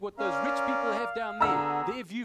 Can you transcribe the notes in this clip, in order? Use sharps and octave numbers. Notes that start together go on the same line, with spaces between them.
C#4 A#4 D5 F5 A#5
D3 B3 F#4 G#4 A#5 E6